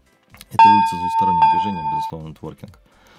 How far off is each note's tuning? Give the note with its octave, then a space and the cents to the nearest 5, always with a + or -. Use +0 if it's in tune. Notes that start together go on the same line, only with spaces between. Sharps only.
A5 +40
A5 +20